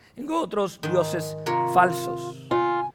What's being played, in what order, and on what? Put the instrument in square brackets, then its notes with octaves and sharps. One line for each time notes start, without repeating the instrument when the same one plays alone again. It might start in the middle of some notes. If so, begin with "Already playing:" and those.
[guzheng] G#2 D#3
[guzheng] C3 A#4 C#5 [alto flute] F4
[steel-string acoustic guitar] F4 [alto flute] G#5